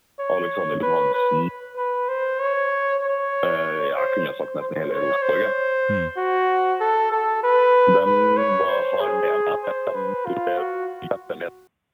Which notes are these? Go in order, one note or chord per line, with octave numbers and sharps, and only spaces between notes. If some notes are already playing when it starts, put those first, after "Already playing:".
C#5
B4
B4
B4
C5
C#5
C#5
C5
C5
C#5
C5
F#4
A4
A4
B4
B4
C#5
C5
G#4
C5
B4
F4
F#4